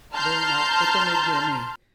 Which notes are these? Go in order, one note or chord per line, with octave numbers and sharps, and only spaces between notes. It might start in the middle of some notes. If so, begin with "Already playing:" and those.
A5 A#5 C6 F6 G6